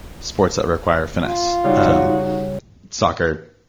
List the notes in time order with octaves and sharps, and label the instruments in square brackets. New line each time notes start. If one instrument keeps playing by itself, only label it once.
[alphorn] F4
[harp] C#3 G3 [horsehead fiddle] D#4 F#4